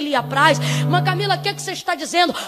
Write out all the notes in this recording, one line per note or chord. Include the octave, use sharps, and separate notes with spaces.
D3 B3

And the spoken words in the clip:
lhe apraz. Mas Camila, o que, é que você está dizendo?